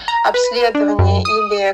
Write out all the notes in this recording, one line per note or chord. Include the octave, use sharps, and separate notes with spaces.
A#5
B4
D4
F#2
D#6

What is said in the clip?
обследования или